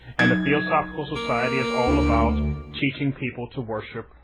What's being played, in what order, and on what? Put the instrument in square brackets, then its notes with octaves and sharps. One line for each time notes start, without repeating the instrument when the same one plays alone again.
[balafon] F#3 D#4 [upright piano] G#6
[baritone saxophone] A#3
[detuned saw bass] D2 [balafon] D4 E4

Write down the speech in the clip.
And the Theosophical Society is all about teaching people to worship